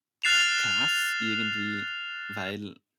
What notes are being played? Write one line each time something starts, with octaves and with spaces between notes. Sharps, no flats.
F6 F#6 A6 C7 E7 F7